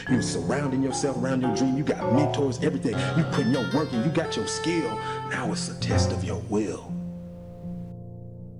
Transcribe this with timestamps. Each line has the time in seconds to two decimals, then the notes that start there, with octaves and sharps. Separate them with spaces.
0.07 F3 A3
0.65 A#5
0.90 F4 G5 G#5
1.43 A#3 D#4 F4 G4 F5 G#5
2.01 A#2 F#4 C5 C#5 A5 A#5
2.14 D#5 E5 F#5 G5 B5
2.93 F#2
3.07 E2
3.20 A1
3.34 A5
3.54 A#4
3.71 C5
3.93 F#3
4.25 A4
5.91 F#2 C4